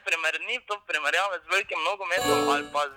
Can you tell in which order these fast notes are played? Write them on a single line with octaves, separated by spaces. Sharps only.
B3 C#5 D4 A4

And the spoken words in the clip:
primer, ni to primerjave z velikim nogometom ali pa